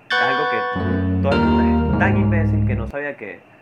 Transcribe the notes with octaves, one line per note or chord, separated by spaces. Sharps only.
B4 F#5 C#6 F#6 G6 A6
F#2 A3
D#2 G3 A#3 F4 A#4 F6
C2 G#2